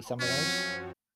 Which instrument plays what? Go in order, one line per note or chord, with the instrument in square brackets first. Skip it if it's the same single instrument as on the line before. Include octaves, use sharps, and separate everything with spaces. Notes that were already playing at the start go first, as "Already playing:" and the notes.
[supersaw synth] F#2 F3 C4 F#4 C#5 [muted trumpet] C#4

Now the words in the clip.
some of those.